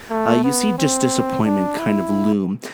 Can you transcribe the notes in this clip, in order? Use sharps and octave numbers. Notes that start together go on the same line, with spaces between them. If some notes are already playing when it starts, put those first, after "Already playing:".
A3
B3
C4
D4
E4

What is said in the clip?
Uh, you see just disappointment kind of loom.